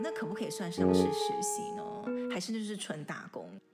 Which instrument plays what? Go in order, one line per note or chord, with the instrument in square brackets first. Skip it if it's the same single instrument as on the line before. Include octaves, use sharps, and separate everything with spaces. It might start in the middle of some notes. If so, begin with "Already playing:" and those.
Already playing: [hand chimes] A4 A5
[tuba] F#2 [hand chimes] G#4 G#5
[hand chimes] A4 A5
G#4 G#5
G#4 G#5
B3 B4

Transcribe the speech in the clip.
那可不可以算上是实习呢？还是就是纯打工？